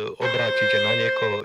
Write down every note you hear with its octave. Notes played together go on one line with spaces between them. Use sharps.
C5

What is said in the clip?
obrátiť na niekoho